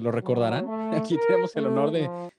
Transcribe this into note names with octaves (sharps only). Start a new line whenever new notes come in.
F#3
A3
A#4
A3
F3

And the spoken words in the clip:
lo recordarán. Aquí tenemos el honor de,